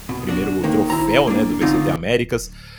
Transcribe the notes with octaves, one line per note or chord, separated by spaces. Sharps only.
B2
D4 F#4
D#3 A#3
E4 A#5
A#3 D4
A2 D3 C4 D#4 F4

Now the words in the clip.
primeiro troféu, né, do VCT Américas